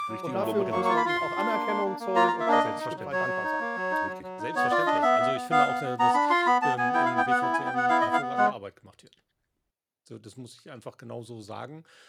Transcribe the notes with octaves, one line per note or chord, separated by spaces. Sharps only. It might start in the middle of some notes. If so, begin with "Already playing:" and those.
Already playing: D6
F#3
F#3
A3
F#3
A#3 C#6
C#6
F4
B5
F4 C6
F4
D4
A#3
D4
A#3
A#3
F4 A#5
A#5
A#3
E5
D4 D#5
A#3
D#4
F#3
F#3 C#5
F#3
D#4
A#3
F#3
D#4
F#3
F#3
D#4
B3 C#5
F4 D5
D4 D#5
B3 E5
B3
B3
B3 F5
B3
B3
B3 A#5
D4 B5
F4 C6
B3 B5
B3 A5
B3 G#5
E4 G5
F5
B3
G5
B3 F#5
E4
G#5
B3
G5
B3 F#5
E4 F5
D#5
B3
F5
B3
G#3 F#5